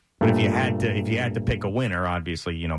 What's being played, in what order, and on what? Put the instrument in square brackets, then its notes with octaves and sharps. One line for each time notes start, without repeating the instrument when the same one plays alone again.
[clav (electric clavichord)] G2 A#2 A3